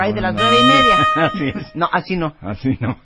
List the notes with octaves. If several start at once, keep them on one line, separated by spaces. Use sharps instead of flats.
D#5